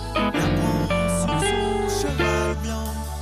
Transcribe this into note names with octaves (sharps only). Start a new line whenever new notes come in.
G#3 B3 C4 D#4 E4 D#5
D#3 F3 A#3 D4
F3 D5
D#3 D4
G4 G#4
F4 A4 B4 C5 D#5